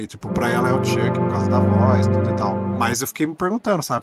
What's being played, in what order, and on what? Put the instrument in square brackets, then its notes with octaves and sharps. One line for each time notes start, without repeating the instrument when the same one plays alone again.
[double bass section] G2 B2 F3 G3 A3